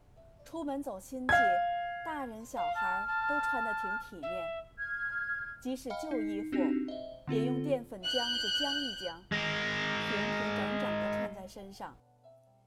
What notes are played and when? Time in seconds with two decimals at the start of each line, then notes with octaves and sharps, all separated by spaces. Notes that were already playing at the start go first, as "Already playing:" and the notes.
1.29 F5 G#6
2.56 F5
2.75 A5 F6
3.08 A5
4.22 E5
4.77 F6 G#6
5.90 D#5 F5 G5 B5 F6 C#7
6.11 D#4 C7
6.52 C4 D4 D#4 F#4 G4
6.88 D#5 E5
7.27 D3 C4 F4 A4
8.04 F#6 G6
9.32 G#3 A#4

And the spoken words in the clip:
出门走亲戚，大人小孩都穿得挺体面。即使旧衣服，也用淀粉浆子浆一浆，平平整整地穿在身上。